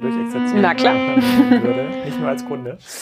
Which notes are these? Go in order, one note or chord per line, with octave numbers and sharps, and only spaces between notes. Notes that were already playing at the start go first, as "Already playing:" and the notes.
Already playing: A#3
B3
C4
B3
C4
B3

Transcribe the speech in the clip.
durchexerzieren Na klar. würde. Nicht nur als Kunde,